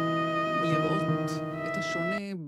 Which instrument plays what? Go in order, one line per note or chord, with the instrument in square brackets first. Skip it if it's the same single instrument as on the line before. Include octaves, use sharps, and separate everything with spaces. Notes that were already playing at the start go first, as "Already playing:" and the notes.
Already playing: [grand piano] E3 [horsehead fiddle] D#5
[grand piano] E3
D#3
E3
D#3
[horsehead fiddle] E5